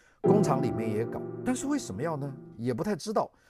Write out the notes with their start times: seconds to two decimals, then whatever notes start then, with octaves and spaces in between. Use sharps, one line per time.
0.24 A#2 E3 F#3 D4 E4 G4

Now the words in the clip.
工厂里面也搞，但是为什么要呢？也不太知道。